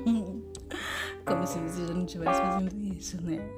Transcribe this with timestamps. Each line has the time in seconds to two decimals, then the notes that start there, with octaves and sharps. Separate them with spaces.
1.27 C#3 D4
2.26 C#4 F4 G4